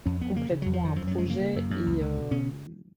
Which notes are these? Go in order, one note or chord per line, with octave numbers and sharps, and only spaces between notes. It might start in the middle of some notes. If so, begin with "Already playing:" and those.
F2 C#4
F2 B3
C#3 A#3
C#3
F2 F#3
F3
F2 D#3
F#2 F3
F#3
F#2
G#3
C#3 A#3
C#3
F#2
F#2
C#2
C#2
B2
B2 C#4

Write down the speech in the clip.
complètement à un projet et, euh,